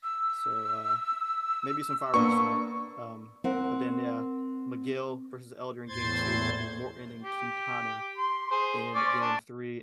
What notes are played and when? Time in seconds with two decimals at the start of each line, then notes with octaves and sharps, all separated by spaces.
0.03 E6
2.14 A#3 B3 D4 C#6
3.44 C4 A#4 F#5
5.89 E2 A2 C5 C6 G#6 A6
7.22 G4
8.18 C6
8.51 G#4 C5
8.95 C#4 C5 D5
9.21 D4